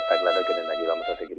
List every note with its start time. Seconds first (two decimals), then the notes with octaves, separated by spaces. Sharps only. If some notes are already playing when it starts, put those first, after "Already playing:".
Already playing: E5
1.02 F5